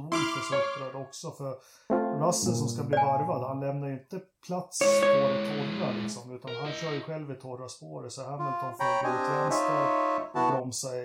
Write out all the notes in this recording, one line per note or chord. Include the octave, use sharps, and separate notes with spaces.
E4 C6 D6 F6
C#5
A3 C4 F4
G2 A#2
D5 G#5
G#3 E4 C#5
C#5
A#4
E4 D#5
F4
C#5 G5 A#5 B5
C4 D4 G4 C5 D#5 G#5
D#4 F4 C#5 E5
B3 E4 F#4 A5